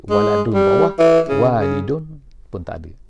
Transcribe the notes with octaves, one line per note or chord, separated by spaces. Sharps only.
G#3
G3
E3
C#3
C#3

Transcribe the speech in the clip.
Waladun bawah walidun pun tak ada.